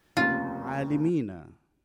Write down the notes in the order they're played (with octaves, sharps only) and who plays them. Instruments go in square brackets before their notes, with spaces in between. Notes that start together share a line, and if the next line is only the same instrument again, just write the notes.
[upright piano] F1 D#2 C#3 [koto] F4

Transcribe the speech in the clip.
عالمين